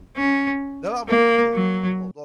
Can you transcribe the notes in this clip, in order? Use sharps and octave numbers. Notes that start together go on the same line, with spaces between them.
C#4
A#3
F#3